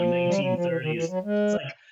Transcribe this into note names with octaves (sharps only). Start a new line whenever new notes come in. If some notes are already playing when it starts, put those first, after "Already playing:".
Already playing: F3
G3
F#3
F3
E3
D#3
E3
F#3
G#3